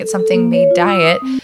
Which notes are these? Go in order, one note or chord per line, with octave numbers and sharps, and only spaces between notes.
A4
A4
A#3
C#5
F4
E6
D#6
C4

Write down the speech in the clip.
at something made diet,